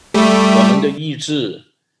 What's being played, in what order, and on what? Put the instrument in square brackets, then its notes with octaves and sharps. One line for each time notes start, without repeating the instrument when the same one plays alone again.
[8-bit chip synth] G3 A3